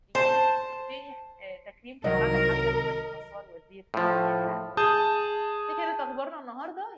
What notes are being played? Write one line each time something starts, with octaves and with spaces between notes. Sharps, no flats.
C5 A5
C2 D#3 F#3 A#4 D#5
A2 F3
G#4 A5 D#6 G6